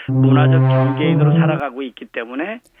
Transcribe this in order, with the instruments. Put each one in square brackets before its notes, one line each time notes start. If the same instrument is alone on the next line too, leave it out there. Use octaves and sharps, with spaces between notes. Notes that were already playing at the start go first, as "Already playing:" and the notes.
[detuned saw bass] C3
E3
D3
E3